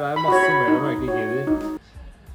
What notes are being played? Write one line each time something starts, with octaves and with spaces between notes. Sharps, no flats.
B5
F#4 C#5
B5
D#4
F#4 C#5
D#4